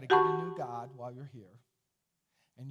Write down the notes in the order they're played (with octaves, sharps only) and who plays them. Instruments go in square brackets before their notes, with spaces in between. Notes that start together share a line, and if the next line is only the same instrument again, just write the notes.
[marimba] F#4 G4 F#5 A5 B5 C#6